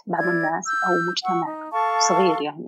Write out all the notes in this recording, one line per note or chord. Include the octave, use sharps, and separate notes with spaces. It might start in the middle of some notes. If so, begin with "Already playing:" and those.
E4 D5 G#6
E6 G6
F#5 C#6 E6
D#4
A4 F5 A5 C#6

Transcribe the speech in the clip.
بعض الناس أو مجتمع صغير يعني